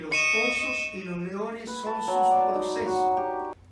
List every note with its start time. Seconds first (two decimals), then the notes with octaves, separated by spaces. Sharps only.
0.12 D#5 C#6 C#7 D#7 E7
1.67 B4
1.86 A5
2.08 F#3
2.31 D5
2.56 D#4
2.86 F#4
3.17 G4